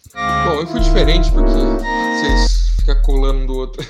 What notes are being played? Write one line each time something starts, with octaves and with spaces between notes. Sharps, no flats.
D2 G#3 C4 F5 D6 A#6
D#3 E4 F4
A3 A#3 C#4 D#4 E4 F#4
A#3 C4 D#4 A#5 A#6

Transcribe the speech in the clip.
Bom, eu fui diferente porque vocês ficam colando um do outro.